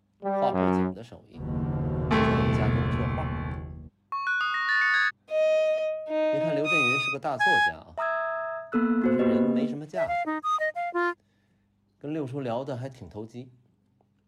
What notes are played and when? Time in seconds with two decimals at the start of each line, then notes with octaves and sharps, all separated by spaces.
0.23 G3
0.53 F#2
1.33 F#1 D#2 B2
2.11 C2 A3
4.12 C#6
4.27 F#6
4.41 D#6
4.54 A#6
4.69 A6
4.81 C#7
4.94 G#6
5.31 D#5
6.09 D#4
6.66 D#6
7.40 G#5
7.98 E5 A#5 D#6 E6 G#6
8.72 A#3 B3 A4 E6 F#6
9.02 B3 F#4 C5
9.19 A#3 B3 G4 B4 D#5
9.96 E5
10.08 F5
10.26 D#4
10.43 D#6
10.60 D#5
10.75 F5
10.94 F4